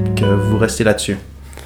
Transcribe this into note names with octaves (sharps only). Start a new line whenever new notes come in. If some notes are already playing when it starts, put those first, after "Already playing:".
Already playing: G#2 F#3
B4